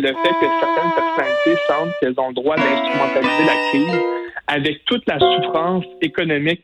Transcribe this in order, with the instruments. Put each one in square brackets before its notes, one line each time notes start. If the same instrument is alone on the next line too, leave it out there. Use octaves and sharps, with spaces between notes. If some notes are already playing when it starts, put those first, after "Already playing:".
[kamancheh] E4
D5
[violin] A#3 [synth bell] B3 C#4 C#5 [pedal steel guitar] E4 F5
[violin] B3 C#4 [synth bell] D#7
[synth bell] D4 [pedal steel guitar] B4 D#5 G5 [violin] A#5 E7
[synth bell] F4 A#4 F5
[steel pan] F#4 C5 F5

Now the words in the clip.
le fait que certaines personnalités sentent qu'elles ont le droit d'instrumentaliser la crise avec toute la souffrance économique